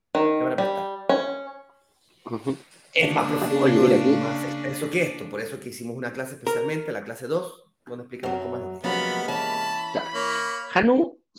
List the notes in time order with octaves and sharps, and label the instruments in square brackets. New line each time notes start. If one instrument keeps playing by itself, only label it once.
[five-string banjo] D#3
G3
C#4
[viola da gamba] C#3 A#3 D4
[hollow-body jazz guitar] A#4
[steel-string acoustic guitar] F#2 F#3
[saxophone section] C3 G#3 A#3 [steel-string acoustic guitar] F3 F#3 C#4 [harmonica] B3 [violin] B5
[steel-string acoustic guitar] E3 C#4 [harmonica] A5 [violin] B5
[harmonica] A#3 [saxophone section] C#5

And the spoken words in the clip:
te van a prestar. Es más profundo y más extenso que esto. Por eso que hicimos una clase especialmente, la clase 2, donde explicamos con más detalle. Claro. Hanu